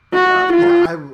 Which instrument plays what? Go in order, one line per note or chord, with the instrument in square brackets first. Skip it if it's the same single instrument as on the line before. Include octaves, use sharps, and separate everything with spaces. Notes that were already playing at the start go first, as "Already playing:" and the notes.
[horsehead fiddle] F#4
F4